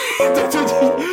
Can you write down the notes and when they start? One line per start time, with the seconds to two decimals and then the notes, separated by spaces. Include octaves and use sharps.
0.20 F2 C#5
0.52 E2 A#4